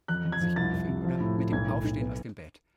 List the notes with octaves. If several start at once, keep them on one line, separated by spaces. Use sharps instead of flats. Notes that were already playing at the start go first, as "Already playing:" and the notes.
F2 F#6
F2
G#6
F3
C2 A6
C2
C3
F3
A2
A2
B1 G#6
B1
B1
B3